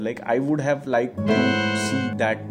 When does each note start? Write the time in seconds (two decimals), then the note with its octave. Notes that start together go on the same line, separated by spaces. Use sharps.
1.28 A3 E4 C5 F#5